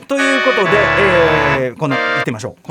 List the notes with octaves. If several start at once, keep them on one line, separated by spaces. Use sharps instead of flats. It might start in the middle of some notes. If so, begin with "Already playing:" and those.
F#4 D5 D#5 F#5 G#5
D2 A#2 E4 B4 C#5 A5
A#3 D#4 C5 D5 F5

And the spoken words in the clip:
ということで、えー、こんな言ってみましょう。